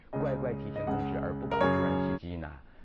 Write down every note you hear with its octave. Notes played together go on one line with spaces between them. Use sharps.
C#2 C#3 D#5
D#5
C#2 C#3 F#5
A#4
F#2 C#3 C#5